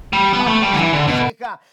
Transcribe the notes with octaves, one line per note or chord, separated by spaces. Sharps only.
G3
B3
A3
G3
D3
E3
D3
B2